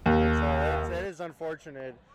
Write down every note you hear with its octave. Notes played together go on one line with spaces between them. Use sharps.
D#2